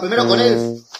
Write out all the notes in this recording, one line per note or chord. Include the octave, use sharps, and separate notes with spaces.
A#2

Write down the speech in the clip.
primero con el...